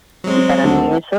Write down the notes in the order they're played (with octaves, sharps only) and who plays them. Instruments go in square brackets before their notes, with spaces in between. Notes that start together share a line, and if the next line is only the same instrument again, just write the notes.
[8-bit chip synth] F#3 G#3 [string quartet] C4
[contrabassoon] D2 [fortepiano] D3